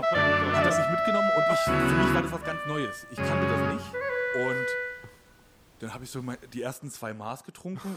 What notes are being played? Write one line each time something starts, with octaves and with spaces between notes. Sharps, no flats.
E5
F#2 D3 A3 D4 D5
E5
D5
E5
D2 C#3 F#3 B3 E4
D5
F#2 C#3 G#3 C#5
B4
C#5
B4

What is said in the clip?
Oh mein Gott. hat er mich mitgenommen und ich für mich war das was ganz Neues. Ich kannte das nicht und dann habe ich so mein, die ersten zwei Maß getrunken.